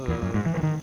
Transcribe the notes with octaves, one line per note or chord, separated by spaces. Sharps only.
E2
F#2
G#2
E3
E3
D#3